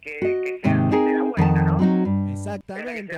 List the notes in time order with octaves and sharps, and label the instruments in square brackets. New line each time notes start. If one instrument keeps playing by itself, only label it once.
[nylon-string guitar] F#4 D#5
D#2 G#2 C3 D#3
C4 D#4 G#4 A#4
F2 D#3 F#5 A5
F#3 C4 D#4 F#4
G2